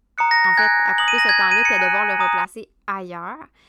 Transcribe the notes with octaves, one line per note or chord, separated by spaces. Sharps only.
A#5 D#6 F#6 C#7
A#6
A#6
G#5 F#6 G#6
A#5 D#6 F#6 F#7
D#7
A#6
G#6
A#5 F#6
D#7
C#7
G#5 F#6
A#5 D#6 F#6